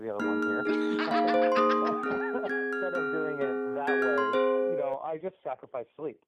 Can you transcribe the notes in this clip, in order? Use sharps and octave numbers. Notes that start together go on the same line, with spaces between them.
A#3 D#4 G#4 F6
F6
A#3 D#4 G#4
A#3 D#4 G#4 F5
C5
C6
A#3 D#4 G#4 D#6
C4 G#4 F6
C4 G#4 G#6
F6
C4 G#4 F6
C4 G#4
C4 G#4 G#6
F6
C6
C4 G#4 C5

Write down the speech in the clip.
the other one here. instead of doing it that way, you know, I just sacrifice sleep.